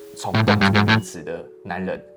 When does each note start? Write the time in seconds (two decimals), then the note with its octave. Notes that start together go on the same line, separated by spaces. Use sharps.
0.34 A2
0.48 G#2
0.61 G2
0.74 G#2
0.88 A2